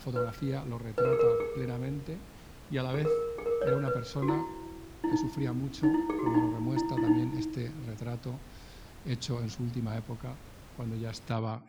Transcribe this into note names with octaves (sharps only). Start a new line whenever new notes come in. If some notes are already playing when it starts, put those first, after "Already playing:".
B4
B4
A#4
G#4
A#4
G#4
G#4
A#4
G#4
A#4
C#5
B4
B4
F#4
E4
E4
D#4
D#4
E4
G#4
F#4
E4
D#4
E4
E4
D#4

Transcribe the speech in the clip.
fotografía lo retrata plenamente, y a la vez era una persona que sufría mucho, como lo remuestra también este retrato hecho en su última época, cuando ya estaba